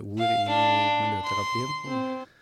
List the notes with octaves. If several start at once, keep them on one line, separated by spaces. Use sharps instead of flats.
F5
D4
C6
C4